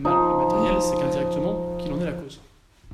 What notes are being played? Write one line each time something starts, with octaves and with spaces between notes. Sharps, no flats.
F3 D#4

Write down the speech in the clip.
mal matériel, c'est qu'indirectement, qu'il en est la cause.